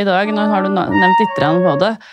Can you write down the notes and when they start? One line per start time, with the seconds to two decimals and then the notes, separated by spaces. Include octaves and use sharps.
0.23 D4
0.89 A#5
1.25 C#5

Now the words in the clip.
i dag, nå har du nevnt litt på det,